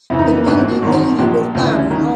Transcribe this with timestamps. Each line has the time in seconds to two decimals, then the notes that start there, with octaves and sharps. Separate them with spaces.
0.10 F2 C#3 E3 E4
0.19 D#4
0.27 B3
0.37 A#3
0.46 A1 G#2 E3 B3
0.59 C4
0.70 F#4
0.82 G#1 F#2 D#3
1.19 A#1 A#2 F3 G4
1.54 D2 C#3 E3 F4
1.67 E4
1.79 C#4
1.90 D#3 C#4